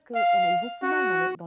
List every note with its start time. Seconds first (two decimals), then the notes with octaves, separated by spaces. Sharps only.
0.15 F5
0.82 F#4